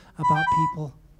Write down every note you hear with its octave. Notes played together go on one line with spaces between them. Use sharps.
B5
G5
B5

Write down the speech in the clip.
about people.